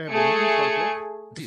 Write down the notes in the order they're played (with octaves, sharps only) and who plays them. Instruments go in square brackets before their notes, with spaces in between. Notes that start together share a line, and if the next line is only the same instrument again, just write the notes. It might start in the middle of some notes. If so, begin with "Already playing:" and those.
[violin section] A3 G#4 C#7